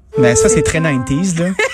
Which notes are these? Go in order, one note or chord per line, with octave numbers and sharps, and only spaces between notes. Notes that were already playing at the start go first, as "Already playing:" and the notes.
A4
A4
C4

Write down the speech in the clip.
Mais ça, c'est très 90s, là.